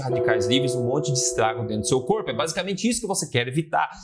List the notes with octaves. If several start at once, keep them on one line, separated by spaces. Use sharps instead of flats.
F4 F#4 B4 E5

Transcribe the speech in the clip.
radicais livres, um monte de estrago dentro do seu corpo. É basicamente isso que você quer evitar.